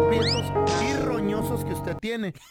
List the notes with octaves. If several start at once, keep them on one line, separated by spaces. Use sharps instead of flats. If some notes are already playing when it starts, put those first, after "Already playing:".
Already playing: F#1 F#2 D#3 A#4
F#1
F#2 G#4
D#3
F#1